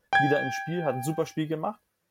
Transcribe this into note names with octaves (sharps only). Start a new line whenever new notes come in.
G5 G#6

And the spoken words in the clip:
wieder im Spiel, hat ein super Spiel gemacht